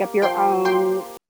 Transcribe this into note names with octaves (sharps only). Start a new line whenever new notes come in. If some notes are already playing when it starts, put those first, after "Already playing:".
Already playing: A#3 G4
F3 G5 C6
A#3 G4 G5 C6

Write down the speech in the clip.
up your own